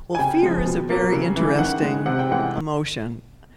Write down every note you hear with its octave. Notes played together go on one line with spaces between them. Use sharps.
G#5
C#3 G5
F3 G#3
B2
F#3 A#3
C#3
E3 G#3
D#3 F#5
G#3
C3 F#5
G5
E3 G#3 F#5